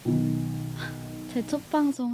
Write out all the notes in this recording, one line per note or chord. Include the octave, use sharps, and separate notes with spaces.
B1 D#3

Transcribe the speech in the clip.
제첫 방송